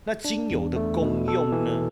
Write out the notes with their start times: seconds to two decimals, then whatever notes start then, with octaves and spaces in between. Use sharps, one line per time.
0.25 D4
0.51 E2
0.76 A3
1.02 B2
1.28 A4
1.52 E3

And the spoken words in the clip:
那精油的功用呢？